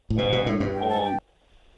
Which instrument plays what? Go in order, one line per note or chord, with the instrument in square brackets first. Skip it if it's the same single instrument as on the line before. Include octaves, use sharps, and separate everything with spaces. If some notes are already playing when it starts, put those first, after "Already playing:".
[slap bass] A2
B2
B2
A2
G2
[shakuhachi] G5
A5
G5